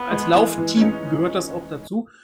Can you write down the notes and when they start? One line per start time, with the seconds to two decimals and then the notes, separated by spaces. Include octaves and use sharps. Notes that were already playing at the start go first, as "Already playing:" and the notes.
Already playing: B3
0.11 G#3
0.35 E3
0.58 E3
0.77 C#4
0.81 D#4